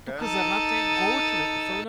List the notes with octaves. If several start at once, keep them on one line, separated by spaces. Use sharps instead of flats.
D#4 A4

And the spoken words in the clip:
така тук е. зърна, тя е гола човек. Така особено